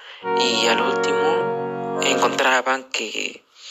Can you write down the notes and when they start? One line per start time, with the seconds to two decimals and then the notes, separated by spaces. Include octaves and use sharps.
0.23 A#2 F#3 A#3 C#4 F#4 A#4
0.52 A#4 C#5
1.37 C#3 F#3 A#3 C#4
1.96 C5 D#5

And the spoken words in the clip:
Y al último encontraban que